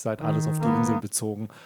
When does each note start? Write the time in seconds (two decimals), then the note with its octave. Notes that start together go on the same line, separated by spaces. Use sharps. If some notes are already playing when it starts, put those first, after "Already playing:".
0.19 D#3
0.61 A#3 B3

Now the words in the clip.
sagst, alles auf die Insel bezogen.